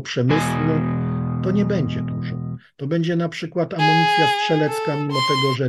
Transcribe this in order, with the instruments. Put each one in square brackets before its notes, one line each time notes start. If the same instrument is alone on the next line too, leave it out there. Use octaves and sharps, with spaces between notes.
[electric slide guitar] E2 B2 G#3 G#5
[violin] G#4
A4
C6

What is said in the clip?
przemysłu, to nie będzie dużo. To będzie na przykład amunicja strzelecka, mimo tego, że